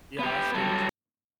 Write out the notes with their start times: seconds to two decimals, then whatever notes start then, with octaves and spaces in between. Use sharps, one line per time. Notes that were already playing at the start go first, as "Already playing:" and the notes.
0.19 B3 G4
0.54 F#3 G3 A4